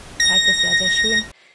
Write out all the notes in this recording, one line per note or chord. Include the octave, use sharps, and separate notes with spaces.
A#6